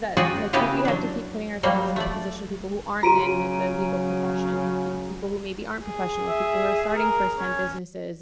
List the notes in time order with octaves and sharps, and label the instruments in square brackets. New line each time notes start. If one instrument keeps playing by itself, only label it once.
[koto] F#4 G#4 D5 D#5 G5
C#3 B3 E4 G4 B4 D#5
F#3 D4
F#3 G3 A#3
A3 D5
[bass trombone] C#3 [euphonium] F#3 [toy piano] F4 F#4 [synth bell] A#5 D7 D#7
[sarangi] G#4
[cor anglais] E5
A#4
C#4